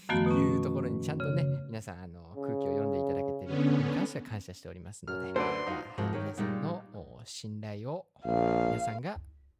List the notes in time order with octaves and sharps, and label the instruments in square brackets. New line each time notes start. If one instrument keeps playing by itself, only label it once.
[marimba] F#2 D#3 F3 A3 B3 F#4
B2 C#4
C#3
[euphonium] C#3
[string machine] D3 B3 C#4
[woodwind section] F#2 [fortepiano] F6
[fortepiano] D2 D3 B4 [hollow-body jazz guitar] C5 D5 [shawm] C6
[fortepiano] D#4 F4 F#4
[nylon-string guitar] G#2 C3 F3 A#3 F#4
D#3 G4 C#5
A#2 G3 G#3 D#4 G4
[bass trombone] A#1 [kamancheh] F5